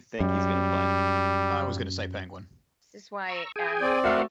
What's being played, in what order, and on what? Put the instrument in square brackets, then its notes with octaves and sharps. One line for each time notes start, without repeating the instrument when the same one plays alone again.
[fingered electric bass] F#2 [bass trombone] G3
[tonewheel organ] A#5 C#6 E6
G#4 G5 G#5
[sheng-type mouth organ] C4 D5
[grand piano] A3 F#4 [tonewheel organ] A#4 F5 F#5